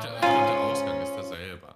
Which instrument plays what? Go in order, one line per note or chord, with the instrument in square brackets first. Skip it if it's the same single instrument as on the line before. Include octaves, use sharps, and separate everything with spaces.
[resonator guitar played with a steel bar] G#2 G#5 [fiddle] C#4 [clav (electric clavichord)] F4